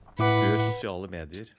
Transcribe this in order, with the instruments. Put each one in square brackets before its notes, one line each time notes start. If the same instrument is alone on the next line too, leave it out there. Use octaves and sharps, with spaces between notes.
[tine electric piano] A2 E4 D6 [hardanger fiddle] B4 F#5